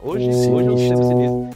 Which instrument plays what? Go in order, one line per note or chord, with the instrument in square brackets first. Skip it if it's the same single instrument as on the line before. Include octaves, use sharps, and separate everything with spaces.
[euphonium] B2